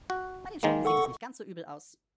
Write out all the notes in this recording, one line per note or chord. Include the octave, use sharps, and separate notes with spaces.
F#4
D#3 G#3 A#3
A4 F#5 C#6